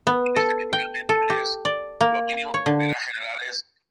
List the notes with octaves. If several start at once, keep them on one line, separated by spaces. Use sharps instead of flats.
B3
A4
G5
A4
G4
D5
A#3
C#5
D3